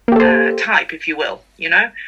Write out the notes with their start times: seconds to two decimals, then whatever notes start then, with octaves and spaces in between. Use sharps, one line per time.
0.08 A#3
0.12 G4
0.16 A4
0.20 C5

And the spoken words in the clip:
uh, type, if you will, you know,